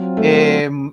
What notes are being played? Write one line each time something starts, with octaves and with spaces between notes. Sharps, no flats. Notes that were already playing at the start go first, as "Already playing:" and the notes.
Already playing: F#3 C4 F4
A3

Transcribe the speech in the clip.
eh,